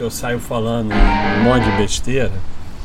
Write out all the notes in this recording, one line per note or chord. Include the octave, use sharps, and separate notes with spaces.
G3 G#3 C4 F4 G4 G#4
G#3 D#5 G5 A#5
G3 A#3 G#4 G5
B3
A3 G4 B4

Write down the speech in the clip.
eu saio falando em um monte de besteira.